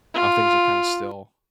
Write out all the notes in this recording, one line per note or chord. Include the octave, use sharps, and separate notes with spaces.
F4